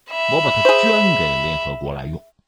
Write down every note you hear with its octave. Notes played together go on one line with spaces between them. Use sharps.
E5 B5
G#4 C5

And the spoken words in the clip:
我把它捐给联合国来用。